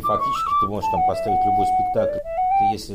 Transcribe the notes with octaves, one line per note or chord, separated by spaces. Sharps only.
D6
C#6
E6
C#6
D6
A5
F#5
E5
F#5
C#5
D5
E5
F#5
G5